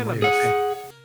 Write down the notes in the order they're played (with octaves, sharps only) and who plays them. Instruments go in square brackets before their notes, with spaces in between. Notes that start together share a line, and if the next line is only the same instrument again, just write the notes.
[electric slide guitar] G#4 F#5